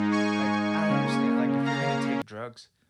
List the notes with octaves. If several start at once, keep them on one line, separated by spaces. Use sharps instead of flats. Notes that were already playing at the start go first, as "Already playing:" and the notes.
Already playing: G#2 G#3 D#4
G#5 C#6
C#3 A#3 C#4
F5 A#5